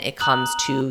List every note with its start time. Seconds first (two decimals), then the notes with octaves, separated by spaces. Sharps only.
0.21 A#5 D#6 F#6 F#7